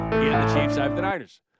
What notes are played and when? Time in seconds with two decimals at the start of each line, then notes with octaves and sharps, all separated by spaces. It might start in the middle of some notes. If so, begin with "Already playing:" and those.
Already playing: A1
0.12 A3
0.33 A2
0.55 D4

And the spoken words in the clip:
He had the Chiefs, I have the Niners.